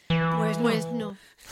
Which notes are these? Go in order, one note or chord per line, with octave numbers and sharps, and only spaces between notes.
E3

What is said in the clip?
Pues no. Pues no.